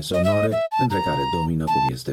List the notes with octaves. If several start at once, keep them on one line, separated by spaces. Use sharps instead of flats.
D#5
E5
D#5
E5
A5
A#5
A5